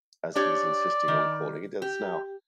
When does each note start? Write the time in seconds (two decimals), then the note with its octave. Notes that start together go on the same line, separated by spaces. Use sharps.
0.35 D4 G4 C#5 D5
1.08 D#3
1.82 G4